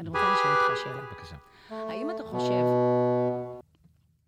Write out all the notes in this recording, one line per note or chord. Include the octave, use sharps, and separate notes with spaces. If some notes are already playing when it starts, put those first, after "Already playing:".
G4 G#4 B4 G#5
A3
B2